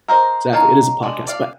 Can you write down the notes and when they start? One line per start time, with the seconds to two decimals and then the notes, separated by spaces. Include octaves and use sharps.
0.08 A#4 C5 D#5
0.53 D#4 C#5 F5 A5
1.03 G#3 D4
1.27 D5 F5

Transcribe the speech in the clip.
Exactly, it is a podcast. But